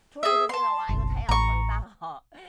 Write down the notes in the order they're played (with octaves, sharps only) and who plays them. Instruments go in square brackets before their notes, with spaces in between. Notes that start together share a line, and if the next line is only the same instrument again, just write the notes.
[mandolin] G#4 E5
A5 C6
[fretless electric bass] F#1 B1
[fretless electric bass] A1 [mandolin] A#5 C#6